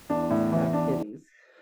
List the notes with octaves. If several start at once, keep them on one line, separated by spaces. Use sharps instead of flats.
E2 D4
A2
E3
D4